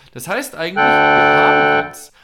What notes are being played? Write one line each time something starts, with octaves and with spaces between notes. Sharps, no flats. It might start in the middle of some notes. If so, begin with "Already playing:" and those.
D2 D3 A4 G5 F#6